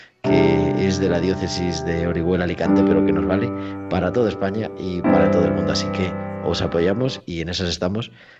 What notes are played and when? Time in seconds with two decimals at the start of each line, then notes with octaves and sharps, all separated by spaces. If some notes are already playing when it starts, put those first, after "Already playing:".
0.24 C3 G3 D4
2.65 G2 G3 D4
5.04 G2 E3 C4 E4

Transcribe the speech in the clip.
que es de la diócesis de Orihuela Alicante, pero que nos vale para toda España y para todo el mundo. Así que os apoyamos y en esas estamos.